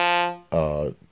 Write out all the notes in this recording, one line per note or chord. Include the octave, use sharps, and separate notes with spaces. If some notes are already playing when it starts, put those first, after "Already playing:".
Already playing: F3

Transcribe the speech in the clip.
uh,